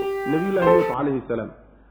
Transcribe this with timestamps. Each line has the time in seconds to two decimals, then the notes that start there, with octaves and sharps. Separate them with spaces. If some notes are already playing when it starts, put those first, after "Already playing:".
Already playing: G4
0.62 C5
0.67 A4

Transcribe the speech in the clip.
nebiyullaahi luut calayhi salaam